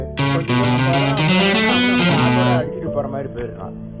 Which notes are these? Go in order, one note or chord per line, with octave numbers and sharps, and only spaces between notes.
C#3
B2
B2
C3
C#3
D#3
F#3
G3
A3
B3
F3
C#3
B2